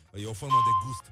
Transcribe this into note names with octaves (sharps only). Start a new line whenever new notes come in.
C6